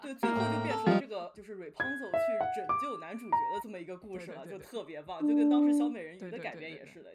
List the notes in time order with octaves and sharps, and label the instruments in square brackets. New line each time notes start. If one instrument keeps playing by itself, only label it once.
[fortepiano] A#3
[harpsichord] A2 G5
A4
[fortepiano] F3 [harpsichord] G3 D#4
[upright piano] G#6
E5
F#5
D6
A#5
[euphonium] D4